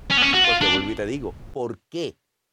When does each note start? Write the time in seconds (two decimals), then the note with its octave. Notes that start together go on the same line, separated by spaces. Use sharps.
0.11 C#4
0.18 B3
0.22 C#4
0.34 F#4
0.44 F4
0.61 D4